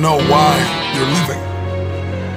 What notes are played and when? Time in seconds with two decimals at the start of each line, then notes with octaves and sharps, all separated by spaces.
0.19 G2 D3 E3 G3
0.35 A2
0.50 D3
0.66 E3
0.82 G3
0.96 E3
1.12 D3